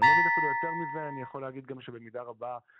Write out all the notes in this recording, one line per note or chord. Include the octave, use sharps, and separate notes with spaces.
A#5 A6 B6